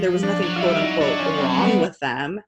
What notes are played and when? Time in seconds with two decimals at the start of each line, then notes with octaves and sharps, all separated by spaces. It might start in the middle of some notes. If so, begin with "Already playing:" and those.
Already playing: F3
0.23 D4
0.42 F#3
0.56 F4
0.61 G3 E4
0.81 F#3 D#4
1.00 F#3 D4
1.19 F3 C#4
1.38 F#3 C4
1.50 F#3
1.58 G3 B3